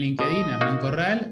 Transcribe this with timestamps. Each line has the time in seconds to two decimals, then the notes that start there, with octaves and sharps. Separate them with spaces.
0.19 B2 D#5
0.61 A#3 D#4 F#4